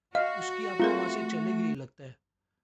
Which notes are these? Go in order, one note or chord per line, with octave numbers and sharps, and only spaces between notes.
F#4 D#5 F5
A3 C4 F4 G#4 A#4